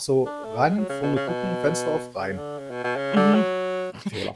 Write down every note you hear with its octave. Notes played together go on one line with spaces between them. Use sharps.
D4
A3
G#3
F#3
C#3
B2
C#3
B2
C#3
D3
C#3
B2
B2
C#3
D3
F#3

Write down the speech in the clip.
so ran, vorne gucken, Fenster auf, rein. Mhm. Fehler.